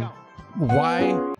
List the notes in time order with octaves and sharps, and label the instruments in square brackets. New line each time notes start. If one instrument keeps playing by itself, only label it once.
[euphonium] B3 [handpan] F#5
[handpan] C#4 F4 G#4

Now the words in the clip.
Why